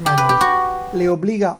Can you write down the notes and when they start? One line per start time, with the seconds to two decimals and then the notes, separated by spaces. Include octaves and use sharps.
0.06 G4
0.18 B4
0.29 G4
0.41 F#4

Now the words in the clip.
manos. Le obliga